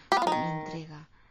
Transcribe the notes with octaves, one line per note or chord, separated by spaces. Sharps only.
G4
B3
F4
D#4
D#3